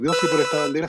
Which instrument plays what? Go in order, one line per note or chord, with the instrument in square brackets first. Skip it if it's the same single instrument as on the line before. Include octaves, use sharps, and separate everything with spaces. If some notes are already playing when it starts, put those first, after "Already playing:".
[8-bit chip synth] B4 E6